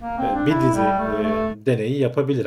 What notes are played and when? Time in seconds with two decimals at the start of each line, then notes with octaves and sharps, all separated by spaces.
0.02 A#3
0.18 C4
0.35 D4
0.51 E4
0.75 G3
0.99 A3
1.24 A3